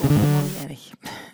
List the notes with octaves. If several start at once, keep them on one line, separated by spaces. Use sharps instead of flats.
C#3
D3
G#2
D3